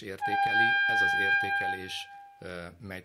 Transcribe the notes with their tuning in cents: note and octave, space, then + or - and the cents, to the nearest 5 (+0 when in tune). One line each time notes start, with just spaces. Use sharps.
G5 +35